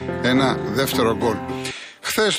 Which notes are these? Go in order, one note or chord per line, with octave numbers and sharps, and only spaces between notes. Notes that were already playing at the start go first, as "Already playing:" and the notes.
Already playing: F2 C3 G3
F3
D2 D3 G3
F3
G3
F2 C3
C4
C3